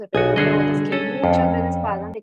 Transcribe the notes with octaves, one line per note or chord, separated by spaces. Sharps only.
B1 F#4 G#4
G2 D3 F#4 G#4 D#5
C#4 A4
F2